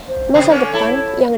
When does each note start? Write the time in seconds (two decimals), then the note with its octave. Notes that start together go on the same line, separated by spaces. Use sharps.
0.08 C5
0.34 C3
0.49 D3 C#4
0.74 E4 A4 C#5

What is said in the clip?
masa depan yang